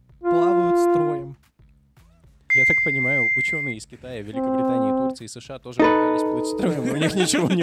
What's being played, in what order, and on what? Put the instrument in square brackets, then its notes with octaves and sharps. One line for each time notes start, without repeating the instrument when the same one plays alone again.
[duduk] F4
[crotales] C7
[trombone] C4
[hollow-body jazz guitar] D#4 A4 B4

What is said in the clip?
плавают строем. Я так понимаю, ученые из Китая, Великобритании, Турции и США тоже пытались плыть строем, у них ничего не